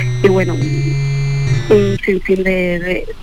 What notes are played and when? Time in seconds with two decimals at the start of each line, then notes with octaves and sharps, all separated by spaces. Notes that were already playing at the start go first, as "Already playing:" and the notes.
Already playing: B2
0.62 C#3
1.47 B2
1.53 A#2